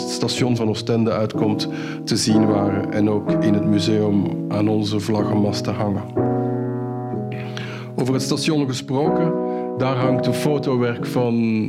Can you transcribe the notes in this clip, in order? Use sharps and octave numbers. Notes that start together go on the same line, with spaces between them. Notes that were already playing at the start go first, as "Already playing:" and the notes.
Already playing: F#3 B3 E4
A#2 A#3 D#4
D#3 A#3 C#4 E4
D#3 A#3 C#4 E4
E3 G#3 D#4
E3 A#3 C#4 E4
B2 G#3 D#4
B2 A#3 C#4
B2 G#3 B3
C#3 G#3 C#4
F#3 B3 D#4
D#3 F#3 B3 D#4
C#3 E3 A#3 E4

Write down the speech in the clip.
station van Oostende uitkomt, te zien waren. En ook in het museum aan onze vlaggenmasten hangen. Over het station gesproken, daar hangt een fotowerk van